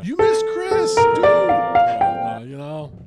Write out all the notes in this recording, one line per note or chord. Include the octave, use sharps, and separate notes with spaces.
A4
A4
A#4
D5
F5
F5
G5